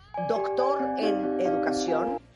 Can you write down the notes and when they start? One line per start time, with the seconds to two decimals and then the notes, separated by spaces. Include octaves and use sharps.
0.14 D5 G#5
0.36 G4
0.59 D5 G#5
0.80 C4
1.01 D#4 G4 D5 F5
1.23 C4
1.45 D#4 G4 D5 F5
1.67 C4
1.88 F4 A#4 F5 G#5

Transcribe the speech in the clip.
doctor en educación,